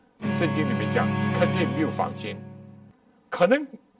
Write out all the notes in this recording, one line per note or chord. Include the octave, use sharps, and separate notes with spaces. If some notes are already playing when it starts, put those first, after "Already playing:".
G#2 C#3 F#3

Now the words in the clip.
圣经里面讲客店没有房间，可能